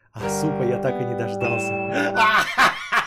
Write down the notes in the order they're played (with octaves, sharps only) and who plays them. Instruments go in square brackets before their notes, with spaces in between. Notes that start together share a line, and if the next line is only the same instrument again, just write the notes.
[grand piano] G1 A#4 [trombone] G3
[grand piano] B3
[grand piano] A2 D#7 [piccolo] E7
[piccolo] F#6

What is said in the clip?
А супа я так и не дождался.